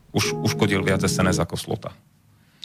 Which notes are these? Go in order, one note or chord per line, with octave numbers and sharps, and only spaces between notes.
D#3 A#3 F4 G#4
G#3 D4 G#4
C3 F3 G#3
D#3 G#3 D#4 A#4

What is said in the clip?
Už uškodil viac SNS ako Slota.